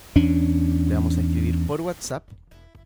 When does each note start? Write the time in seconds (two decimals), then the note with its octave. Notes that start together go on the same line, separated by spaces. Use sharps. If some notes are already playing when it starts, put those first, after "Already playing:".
0.16 E2 C#4 D4